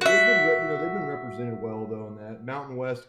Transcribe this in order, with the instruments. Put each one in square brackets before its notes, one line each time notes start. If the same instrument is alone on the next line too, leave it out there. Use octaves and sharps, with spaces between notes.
[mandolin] F#4 E5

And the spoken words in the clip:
been they've been re- you know they've been represented well though in that Mountain West